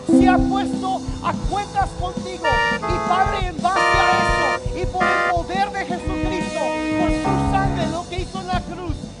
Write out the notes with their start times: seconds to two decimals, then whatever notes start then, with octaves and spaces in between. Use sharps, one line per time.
0.09 C4 E4
2.44 A#4 D5 A#5
2.82 A3 G#4
3.76 F4 A#4 D5 D#5 D6 F6
5.00 F4 G4 D5 D#5 F5
5.99 D#4
7.24 C#2